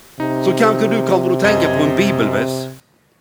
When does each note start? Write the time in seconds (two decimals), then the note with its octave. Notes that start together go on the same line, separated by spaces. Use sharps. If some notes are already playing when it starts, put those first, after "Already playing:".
0.20 C3 D#4
1.44 F#2 D#5 G#6